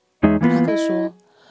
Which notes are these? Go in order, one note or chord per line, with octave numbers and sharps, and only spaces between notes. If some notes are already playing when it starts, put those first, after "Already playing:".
E2 G#3 D#4 G#4 C#5 E5
E3 A#3 B3 F4 B4
E4 D#5